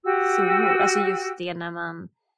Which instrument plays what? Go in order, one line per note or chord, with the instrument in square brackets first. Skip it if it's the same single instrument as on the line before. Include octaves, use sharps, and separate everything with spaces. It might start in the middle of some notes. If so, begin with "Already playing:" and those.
[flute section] F#4 G4 E6